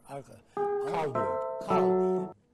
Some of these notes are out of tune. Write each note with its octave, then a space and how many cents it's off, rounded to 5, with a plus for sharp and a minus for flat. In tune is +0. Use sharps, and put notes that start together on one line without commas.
G#4 -35 G5 +0
A4 +45 C5 -5 E5 +0
F#3 +0 A4 +0 E5 +0